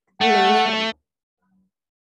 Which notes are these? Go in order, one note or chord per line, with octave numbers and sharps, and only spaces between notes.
A3 F#5